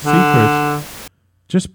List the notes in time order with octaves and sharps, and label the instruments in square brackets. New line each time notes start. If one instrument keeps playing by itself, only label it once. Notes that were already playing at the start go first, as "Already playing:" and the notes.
[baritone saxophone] D3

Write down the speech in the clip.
secrets. Just